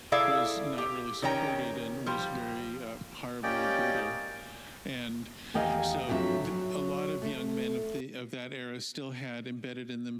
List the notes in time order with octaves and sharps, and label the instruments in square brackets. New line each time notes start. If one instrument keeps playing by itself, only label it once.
[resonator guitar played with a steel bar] E4 G#4 A4 D5 E5 F5
G4
D#3 C#4 C#5 G5 A#5
F3 G3
[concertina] A#3 C#4 G4 D5 D#5 G5
[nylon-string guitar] E2 D#3 G4 D#5 F5
F2 F#3 D4 E5
F#3
A3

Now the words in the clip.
was not really supported and was very uh, horribly brutal. And so a lot of young men of the of that era still had embedded in them